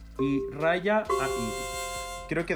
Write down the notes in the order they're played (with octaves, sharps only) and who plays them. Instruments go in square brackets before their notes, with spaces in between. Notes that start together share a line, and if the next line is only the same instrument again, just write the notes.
[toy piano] G4
[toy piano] F#4 G4 C#6 [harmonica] C5 F5